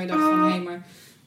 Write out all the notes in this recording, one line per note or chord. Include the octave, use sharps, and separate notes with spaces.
D#4